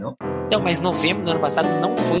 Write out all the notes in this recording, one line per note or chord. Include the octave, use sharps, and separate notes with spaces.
F2 C3 D#3 G3 B3
F2 C#3 E3
G#2 E3 A3
D#3 G3 B3 D#4 G#4
F#3 B3 D4 F#4
B2 F#3 A3 C4 D#4